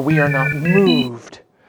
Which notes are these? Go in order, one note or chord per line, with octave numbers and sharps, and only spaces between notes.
D#3
D3
E3
B3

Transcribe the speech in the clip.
we are not moved